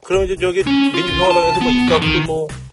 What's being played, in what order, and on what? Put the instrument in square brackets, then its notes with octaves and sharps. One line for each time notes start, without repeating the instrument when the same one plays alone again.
[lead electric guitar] C#4
F4
A5
B3
F2
D#3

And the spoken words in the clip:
그럼 이제 저기 민주평화당에서 뭐 입각도 뭐